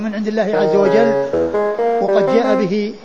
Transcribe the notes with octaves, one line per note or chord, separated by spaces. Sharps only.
D#3
C#3
E2
G#3
A#3
G3
C4
C4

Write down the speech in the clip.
من عند الله عز وجل وقد جاء به